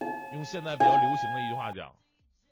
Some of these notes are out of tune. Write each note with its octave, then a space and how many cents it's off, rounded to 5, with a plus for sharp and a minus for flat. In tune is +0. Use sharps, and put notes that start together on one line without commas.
A5 -35
G#5 -20